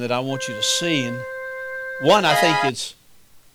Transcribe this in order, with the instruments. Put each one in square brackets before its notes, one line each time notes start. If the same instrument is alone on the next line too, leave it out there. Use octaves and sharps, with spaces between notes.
[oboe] C5
[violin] G#4 D#5 [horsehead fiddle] F5 G#5 [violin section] B5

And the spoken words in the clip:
that I want you to see. And one, I think, is,